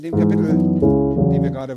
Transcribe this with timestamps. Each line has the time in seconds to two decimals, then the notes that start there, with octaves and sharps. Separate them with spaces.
0.13 G#2 E3 G#3
0.47 F#2 E3 B3 D#4
0.82 C#2 C#3 G#3 C#4 E4
1.16 E2 C#3 F#3